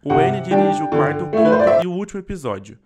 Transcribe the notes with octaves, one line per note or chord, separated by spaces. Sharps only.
C3 F#5
G3 D4 G5
D3
A3 E4
B4
C5
D5
E5